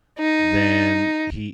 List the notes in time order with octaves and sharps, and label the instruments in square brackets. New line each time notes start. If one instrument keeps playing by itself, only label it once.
[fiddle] D#4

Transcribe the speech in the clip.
than he